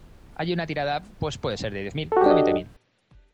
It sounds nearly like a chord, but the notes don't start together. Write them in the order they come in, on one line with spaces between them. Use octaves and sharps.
A4 F#4 G4 D4 D#5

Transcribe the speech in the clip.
allí una tirada pues puede ser de 10.000 o de 20.000